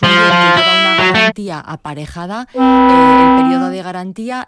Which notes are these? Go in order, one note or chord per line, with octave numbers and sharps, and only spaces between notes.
F3
F3
E4
F#3
A3
C4 B4